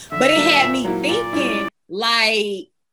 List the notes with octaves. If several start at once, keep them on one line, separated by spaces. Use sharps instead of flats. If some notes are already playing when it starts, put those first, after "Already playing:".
D3 E5
F#3 A#3 D4
A#2
F#3 A#3 E4
A#2 D5
G3 C#4 E4